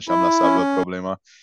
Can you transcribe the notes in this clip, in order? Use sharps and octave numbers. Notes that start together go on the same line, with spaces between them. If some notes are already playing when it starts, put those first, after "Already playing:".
E4
C#4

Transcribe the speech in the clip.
sem lesz ebből probléma.